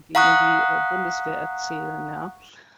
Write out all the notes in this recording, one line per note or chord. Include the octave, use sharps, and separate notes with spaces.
F5 F#5 A#5 C#6 D#6 F#6